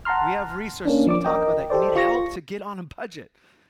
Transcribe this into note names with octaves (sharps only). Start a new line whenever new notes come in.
F#5 A5 A#5 C6 F6
A#3 C#4 D4
F3 D5 D6
A#4 D#5 G5
G4 A4 C5 D5
F4 C#6 A#6